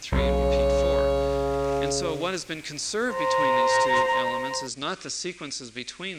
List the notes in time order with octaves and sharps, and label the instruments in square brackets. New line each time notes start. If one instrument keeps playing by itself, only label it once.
[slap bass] B1 [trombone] C#3 [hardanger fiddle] C#5
[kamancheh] C5 A#5